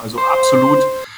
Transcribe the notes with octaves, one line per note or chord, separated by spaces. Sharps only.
C5